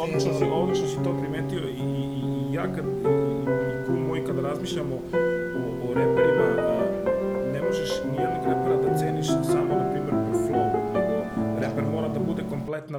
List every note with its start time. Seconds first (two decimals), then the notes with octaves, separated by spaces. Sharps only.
0.14 C#3 G4
0.41 G#4
0.55 F#3
0.69 G4
0.97 C#3
1.38 C#3
1.80 C#3
2.22 C#3
2.63 F#3
2.84 G4
3.04 C#3 A4
3.46 C3 B4
3.88 C3
4.29 F3
4.71 F3
5.13 F3 B4
5.54 C3
5.96 C3 A#4
6.17 B4
6.37 F3 A4
6.58 D#5
6.79 G3 D5
7.06 C5
7.20 G3
7.35 C5
7.62 G3 B4
7.90 C5
8.03 C3
8.18 F#4
8.45 C3 F#4
8.66 G4
8.86 D#3 F#4
9.28 C3 E4
9.49 F4
9.70 G3 F#4
10.12 A2 E4
10.32 F4
10.53 A2 F#4
10.74 G#4
10.95 F#3 D5
11.36 A2
11.78 A2
12.19 F#3